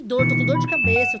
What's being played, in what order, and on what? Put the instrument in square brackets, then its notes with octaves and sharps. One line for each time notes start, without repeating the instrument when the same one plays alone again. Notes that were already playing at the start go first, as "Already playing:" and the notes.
[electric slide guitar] B2 D#3 E3 [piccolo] C#7
[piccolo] B5
E7
[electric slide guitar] F#2
F#5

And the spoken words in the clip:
dor, tô com dor de cabeça, eu